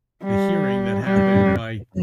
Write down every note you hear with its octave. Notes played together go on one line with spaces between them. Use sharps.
G3
G3